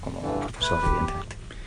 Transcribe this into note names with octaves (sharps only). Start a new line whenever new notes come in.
G2 D3 E3
A3 B4
G4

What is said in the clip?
como profesor, evidentemente.